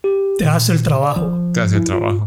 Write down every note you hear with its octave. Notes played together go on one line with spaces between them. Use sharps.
G4
A#2
D5
F3
E4
F4